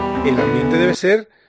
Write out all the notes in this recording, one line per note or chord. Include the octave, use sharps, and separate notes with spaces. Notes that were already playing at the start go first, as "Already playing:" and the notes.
Already playing: E2 B2 G3 G4
E2 C4
D3 B3
E2